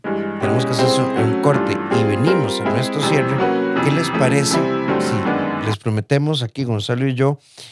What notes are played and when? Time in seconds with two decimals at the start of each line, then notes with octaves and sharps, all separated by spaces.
0.04 G2 E3 G#3
0.41 B2 G#3 C#4 E4 G4
0.78 G3 C4 E4 G#4 C5
1.16 F#3 A3 C#4 F#4
1.53 G2 E3 A3 D4 F4
1.90 G3 C4 F4 G#4
2.26 G3 C4 F4 A#4
2.64 G#3 C4 E4 G#4
3.01 F2 C3 E3 G3 C4
3.38 F#3 A#3 C#4 F#4 B4
3.75 F2 C3 E3
4.13 C#3 F3 A3
4.51 C3 E3 G3 C4 E4
4.88 G2 D3 F#3 A3 C4
5.25 F#2 D#3 G#3 B3 D4